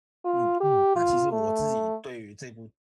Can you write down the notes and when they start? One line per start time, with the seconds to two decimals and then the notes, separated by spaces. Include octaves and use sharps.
0.25 F4
0.60 G4
0.96 F4
1.32 A3